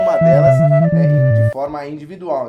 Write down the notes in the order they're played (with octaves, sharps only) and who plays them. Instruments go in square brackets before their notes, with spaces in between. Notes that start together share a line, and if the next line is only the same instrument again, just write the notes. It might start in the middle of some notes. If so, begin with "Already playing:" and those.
Already playing: [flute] E5
[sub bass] E3
D3
C3
E3
D3
[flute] E5
[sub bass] E3 [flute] E5
[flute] D5
[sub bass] E3
D3
C3
A2